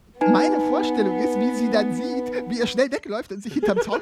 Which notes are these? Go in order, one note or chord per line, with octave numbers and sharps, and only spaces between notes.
B3 D#4 B4 G#5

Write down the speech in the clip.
meine Vorstellung ist, wie sie dann sieht, wie er schnell wegläuft und sich hinterm Zaun